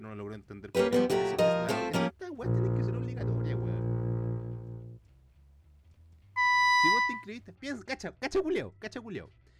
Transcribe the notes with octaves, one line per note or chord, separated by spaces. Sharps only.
A#3 C#4 F#4 G4 B4
F3 G3 B3
A#2 F#3 A3 F#4 G4
F3 A#4 D#5
A3 C4 F4 A4
F3 A#3 C#4 G4
A#1
A#1
B5